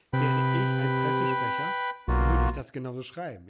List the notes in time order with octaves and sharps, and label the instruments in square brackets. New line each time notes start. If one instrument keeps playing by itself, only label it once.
[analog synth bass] C3 [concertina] B4 G5 B5
[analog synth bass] B1 [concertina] A#3 F4 F#4